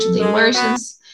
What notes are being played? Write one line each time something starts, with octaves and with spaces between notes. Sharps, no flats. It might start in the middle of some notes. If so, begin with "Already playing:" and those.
Already playing: A4
G#3
B3 F#4 B4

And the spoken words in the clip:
to the immersions.